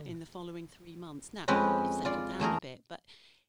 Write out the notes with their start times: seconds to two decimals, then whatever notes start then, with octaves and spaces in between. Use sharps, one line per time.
1.48 F2 G#3 C4 C#4 B4 D#5
2.05 F4 D5
2.40 E2 A3 G#4 A#4